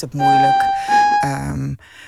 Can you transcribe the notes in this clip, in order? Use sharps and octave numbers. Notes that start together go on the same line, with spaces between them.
G5
G#5